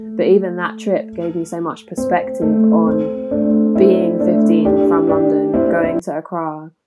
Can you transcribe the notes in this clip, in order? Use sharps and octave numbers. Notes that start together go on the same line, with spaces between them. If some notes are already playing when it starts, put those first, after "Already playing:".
Already playing: A3
C4
A3
C4
A3 D4
C4 E4
A3 D4
D4 G4
D4 G4
C4 E4
C4 E4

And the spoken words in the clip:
But even that trip gave me so much perspective on being 15 from London, going to Accra